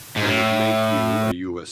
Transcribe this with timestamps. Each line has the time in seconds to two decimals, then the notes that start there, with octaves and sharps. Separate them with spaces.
0.16 G#2
0.26 A2